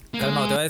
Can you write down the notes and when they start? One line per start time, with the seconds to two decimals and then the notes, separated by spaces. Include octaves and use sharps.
0.14 A#3
0.20 G#3